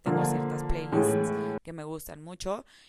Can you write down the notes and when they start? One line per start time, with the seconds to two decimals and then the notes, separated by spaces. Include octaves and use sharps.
0.06 D3 F3 A#3
0.92 A2 E3 G#3